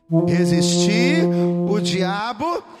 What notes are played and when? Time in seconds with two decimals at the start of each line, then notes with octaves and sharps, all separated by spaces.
0.10 E3
0.19 F3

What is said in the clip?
resistir o diabo